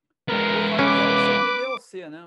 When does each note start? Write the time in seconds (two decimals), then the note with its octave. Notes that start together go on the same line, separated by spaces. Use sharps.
0.29 G#3 B3 A#4
0.79 C#4 B4 D6